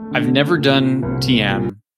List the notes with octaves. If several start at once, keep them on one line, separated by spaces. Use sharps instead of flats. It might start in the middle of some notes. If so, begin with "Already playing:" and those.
Already playing: A3
D3
A#2
C2
A#2